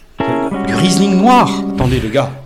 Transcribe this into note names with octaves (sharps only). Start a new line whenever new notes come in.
C#4 E4 G#4 A#4 A5
G3 G#3 C#4 F#4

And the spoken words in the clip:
Du Riesling noir. Attendez les gars,